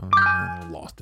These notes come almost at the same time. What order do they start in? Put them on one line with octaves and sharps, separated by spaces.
D6 G6 F6 G#5